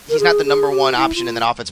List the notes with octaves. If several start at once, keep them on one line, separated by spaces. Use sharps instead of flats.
A#4
G#4
G#4
G4
E4
F4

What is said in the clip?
He's not the number one option in that offense.